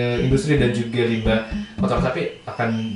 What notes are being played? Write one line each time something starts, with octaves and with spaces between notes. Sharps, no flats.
F3
G#3
G#3
G#3
G#3
G3
F3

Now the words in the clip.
industri dan juga limbah kotoran sapi akan